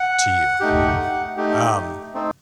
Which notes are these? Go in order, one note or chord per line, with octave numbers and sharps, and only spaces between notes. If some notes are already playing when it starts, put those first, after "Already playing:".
Already playing: F#5
A3 D#4 G4
A3 D#4 G4
A3 C4 D#4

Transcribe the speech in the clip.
to you. Um,